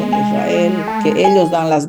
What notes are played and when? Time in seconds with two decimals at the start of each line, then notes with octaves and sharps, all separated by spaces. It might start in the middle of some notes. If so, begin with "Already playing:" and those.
Already playing: G#3
0.12 G#5
0.88 A3 A5
1.00 G#3
1.24 G#5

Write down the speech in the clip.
en Israel, que ellos dan las